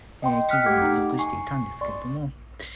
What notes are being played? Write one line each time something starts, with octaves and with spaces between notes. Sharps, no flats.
D#5 G5 C6
G5 D#6 F6 F#6 B6 C#7
A3 G4 F#5 D6 G#6
D#4
G#5 C#6 C7
D5 C6 C#6